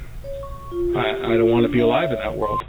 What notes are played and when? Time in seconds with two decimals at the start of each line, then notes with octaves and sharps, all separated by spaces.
0.24 C#5
0.43 C#6
0.72 F4
0.93 G4
1.05 G4
1.26 F4
1.58 D4
1.79 E5
2.04 C#5
2.42 C6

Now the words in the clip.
I, I don't want to be alive in that world.